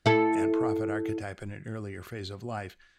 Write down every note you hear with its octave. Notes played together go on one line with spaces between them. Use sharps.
E4 A4